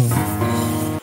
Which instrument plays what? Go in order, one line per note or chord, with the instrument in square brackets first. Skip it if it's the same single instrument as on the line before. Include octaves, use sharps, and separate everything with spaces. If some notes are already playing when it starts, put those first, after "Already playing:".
[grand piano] F2
[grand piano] G#2 [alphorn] D#3
[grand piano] G#2
A#2
[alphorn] D#3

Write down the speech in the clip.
euh,